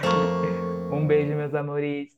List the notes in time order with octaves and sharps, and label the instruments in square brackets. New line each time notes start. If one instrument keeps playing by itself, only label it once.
[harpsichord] F2 [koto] A3 A#3 [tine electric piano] C5 C#6